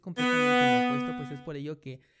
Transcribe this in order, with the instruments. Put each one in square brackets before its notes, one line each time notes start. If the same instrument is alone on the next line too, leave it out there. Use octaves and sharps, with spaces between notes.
[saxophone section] B3